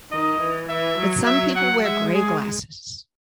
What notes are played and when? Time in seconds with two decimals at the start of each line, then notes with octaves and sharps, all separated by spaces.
0.11 D#3 D#5
0.40 E3
0.69 E3 E5
0.98 F#3
1.26 F#3 E5
1.56 F#5
1.85 G#3 E5
2.14 G#4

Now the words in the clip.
But some people wear gray glasses.